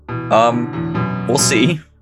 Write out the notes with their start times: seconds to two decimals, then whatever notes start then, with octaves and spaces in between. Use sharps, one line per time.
0.09 B2 E3
0.51 A2 D3
0.73 E2 A2
0.94 F#2 B2
1.38 F#2 B2